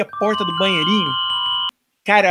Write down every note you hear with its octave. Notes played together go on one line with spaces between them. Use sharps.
D6 G6
C6 F#7
F#7
F6
F#7
C6 G7
F6 F#7
B5 F#7
G7